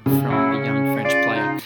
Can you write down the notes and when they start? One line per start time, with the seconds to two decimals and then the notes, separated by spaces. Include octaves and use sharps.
0.06 C#3
0.30 F#3 E4
0.51 C#4
1.05 F4 D5
1.35 D#4